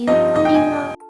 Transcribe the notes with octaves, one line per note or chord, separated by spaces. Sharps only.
G2 F3 C4 D#4 D#5
D#5
G5
G#5